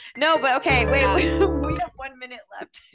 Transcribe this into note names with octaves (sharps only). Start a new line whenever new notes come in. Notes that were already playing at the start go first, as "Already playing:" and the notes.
C7
A#4
D2
D5
E4
D#6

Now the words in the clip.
No, but okay, wait. Yes. We, we have one minute left.